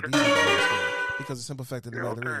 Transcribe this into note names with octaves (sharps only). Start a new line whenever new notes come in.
C#4
C#5
A#4
G4
B4